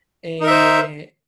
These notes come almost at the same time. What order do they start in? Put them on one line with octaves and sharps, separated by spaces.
D#4 A#4 E5 C5